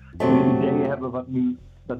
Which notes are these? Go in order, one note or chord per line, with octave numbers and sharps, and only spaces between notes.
C3 F#3 A3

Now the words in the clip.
een idee hebben wat nu, wat